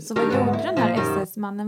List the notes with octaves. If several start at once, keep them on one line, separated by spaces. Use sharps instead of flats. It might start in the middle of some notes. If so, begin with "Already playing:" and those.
D#3 G3 D4
D2 G#2 B3
E4
A#2 F3
F#2 D#3 G3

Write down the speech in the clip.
Så vad gjorde den här SS-mannen?